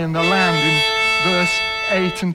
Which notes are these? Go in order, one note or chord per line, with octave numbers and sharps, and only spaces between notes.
A4 E5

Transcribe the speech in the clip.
and the land. In verse 8 and